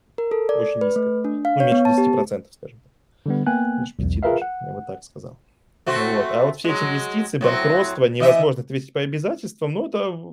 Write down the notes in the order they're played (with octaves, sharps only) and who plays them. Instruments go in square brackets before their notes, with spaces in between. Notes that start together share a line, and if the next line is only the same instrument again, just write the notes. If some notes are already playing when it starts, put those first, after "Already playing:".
[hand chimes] A#4
A4
D5
B4
A3
D4
F5
C#5
B3
A5
G4
[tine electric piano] D3 G3 B3
A#3 B3 G5 G#5 F#6
B1 E2
F4 G#4 A#4 B4 E5 F5
F#5
[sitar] A3 C4 F#4
F#3 G#3
A2 F#3 C4
E3 D#5 E5